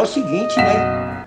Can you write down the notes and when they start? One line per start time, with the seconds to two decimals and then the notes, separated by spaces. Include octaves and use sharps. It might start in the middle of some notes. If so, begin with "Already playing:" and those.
0.12 D#5
0.57 F#1 B1 F5 F#5 E7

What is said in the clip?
o seguinte, né?